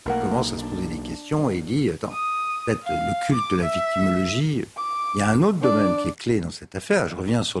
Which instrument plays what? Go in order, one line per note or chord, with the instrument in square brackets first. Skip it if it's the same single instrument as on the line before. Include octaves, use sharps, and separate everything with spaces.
[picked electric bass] B1 A#3 [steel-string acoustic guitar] A3 A#4 F#5
[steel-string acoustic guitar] D4 A5
[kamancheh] D#6
F5
D6
E5
D6
D4 D5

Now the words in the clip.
commence à se poser des questions et il dit, attends, le culte de la victimologie, il y a un autre domaine qui est clé dans cette affaire, je reviens sur